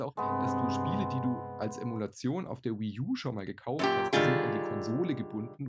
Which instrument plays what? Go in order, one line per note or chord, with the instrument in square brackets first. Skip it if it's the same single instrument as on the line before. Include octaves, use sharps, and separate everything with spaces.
[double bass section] G2 C3 C4 [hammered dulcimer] G#3 B3
[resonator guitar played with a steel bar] F#2 A#2 G4
D3 D#3 G3 F4 G#4